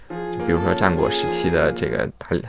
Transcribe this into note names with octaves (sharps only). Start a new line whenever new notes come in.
F3 G#4
A#3
A4
C#4
F4 G#4
F3
A#3